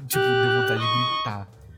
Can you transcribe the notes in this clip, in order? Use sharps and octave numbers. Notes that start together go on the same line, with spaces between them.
G4 F#6
D#5 C#6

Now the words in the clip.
Tipo, deu vontade de gritar.